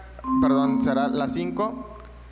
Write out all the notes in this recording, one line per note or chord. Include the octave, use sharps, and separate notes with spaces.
C4
A#3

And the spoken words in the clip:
perdón, será la 5,